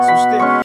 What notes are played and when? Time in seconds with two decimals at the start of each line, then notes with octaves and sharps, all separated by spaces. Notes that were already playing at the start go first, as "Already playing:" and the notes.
Already playing: B2 B3 C#6
0.08 B5
0.39 G#3 C#4 C#6